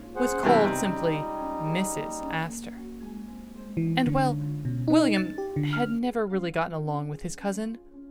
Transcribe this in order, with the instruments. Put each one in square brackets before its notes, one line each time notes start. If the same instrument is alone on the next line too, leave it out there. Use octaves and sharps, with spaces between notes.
[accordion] G#4 C5 F#5
[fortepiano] G2 C3 E3 [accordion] B3
[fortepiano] C3 [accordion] G3 D#4
[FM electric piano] E3
D3
B2
D#4
A6
G4
D3
F6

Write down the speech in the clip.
was called simply Mrs. Astor. And well, William had never really gotten along with his cousin